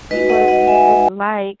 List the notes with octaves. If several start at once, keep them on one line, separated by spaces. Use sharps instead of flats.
G#3 D#4 F#4 B4 D#5
D#5 F#5
D#5 F#5
E5 G#5
G#3 D#4 F#4